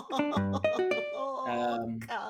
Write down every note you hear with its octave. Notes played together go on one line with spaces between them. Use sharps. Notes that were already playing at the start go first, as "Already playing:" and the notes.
D4
G2
D#5
F#4
D5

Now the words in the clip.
oh, Um,